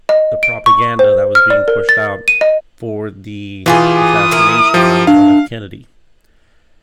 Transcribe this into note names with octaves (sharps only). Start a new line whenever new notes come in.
D#5
D7
C#6
C5
F6
D5
A#4
A6
D#7
D#5
B2 E3 F4 G4 G#4
D#6
E4 A#4
F3 G4
D4 F5